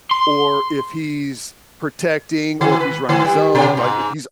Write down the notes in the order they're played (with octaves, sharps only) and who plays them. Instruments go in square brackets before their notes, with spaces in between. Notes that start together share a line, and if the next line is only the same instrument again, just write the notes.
[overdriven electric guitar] C6
[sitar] D#3
B4
D#3
G3
B2
G#2